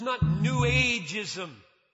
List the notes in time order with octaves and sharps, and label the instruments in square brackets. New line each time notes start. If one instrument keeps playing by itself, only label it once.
[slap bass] D#3 E3 G3 A3
D2 C#3 C4